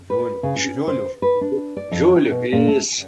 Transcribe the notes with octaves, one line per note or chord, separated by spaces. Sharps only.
B4
C#3
C#4
C5
B4
D4
D5
F2
G5
B2
A#2
A3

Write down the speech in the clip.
Júlio. Júlio. Júlio, isso.